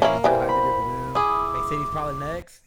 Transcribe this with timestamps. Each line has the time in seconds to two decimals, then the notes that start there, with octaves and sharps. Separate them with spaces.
0.02 A#3 C#4 E4
0.24 E3 G3 C5
0.49 B5
1.15 E4 G#4 D6 D#6